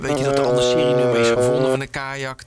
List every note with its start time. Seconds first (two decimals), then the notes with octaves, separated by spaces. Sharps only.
0.08 D3
0.17 C3
0.24 C#3
0.45 B2
1.13 A#2
1.36 B2
1.58 C3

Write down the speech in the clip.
weet je dat er ander serienummer is gevonden van de kajak...